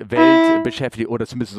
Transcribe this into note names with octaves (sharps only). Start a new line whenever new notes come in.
E4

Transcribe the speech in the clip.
Welt beschäftigen oder zumindest